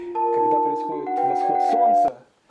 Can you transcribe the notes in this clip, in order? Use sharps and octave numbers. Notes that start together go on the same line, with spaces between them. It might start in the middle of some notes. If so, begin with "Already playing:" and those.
Already playing: F4
A#4 A5
D#4
D4
F#4
F#5
B4 G5
F#5
D5 G5
F#5
D4 F5